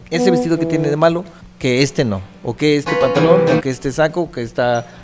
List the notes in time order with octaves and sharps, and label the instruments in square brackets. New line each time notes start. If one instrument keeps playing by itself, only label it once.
[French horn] B3
E3
[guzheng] C#4 F4 B4 C#5 A#5 B5
C#4
C3 E3 F#3 G3 B3
A#4
D#3 G3 A3 A#3